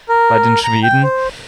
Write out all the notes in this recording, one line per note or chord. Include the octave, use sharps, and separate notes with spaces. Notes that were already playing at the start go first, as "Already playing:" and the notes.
A#4
A#5
G5
C5